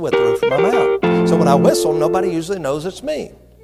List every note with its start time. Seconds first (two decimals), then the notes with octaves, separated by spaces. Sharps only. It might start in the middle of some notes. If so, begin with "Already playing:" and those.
0.13 G4 A#4
0.43 A#4
0.51 C5
0.58 G4 A#4
0.73 G4 A#4
1.03 A2 F3 F4 A4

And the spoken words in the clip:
with the roof of my mouth. So when I whistle, nobody usually knows it's me.